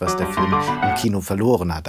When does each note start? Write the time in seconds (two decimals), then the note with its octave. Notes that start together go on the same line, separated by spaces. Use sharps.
0.07 F#3 D6
0.22 G2
0.37 G2 C6
0.52 D3 D6
0.67 B1 B5
0.82 A2 F#5